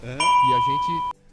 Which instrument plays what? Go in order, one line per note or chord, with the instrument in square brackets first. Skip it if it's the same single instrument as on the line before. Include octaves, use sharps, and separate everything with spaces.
[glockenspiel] B5 D7 G7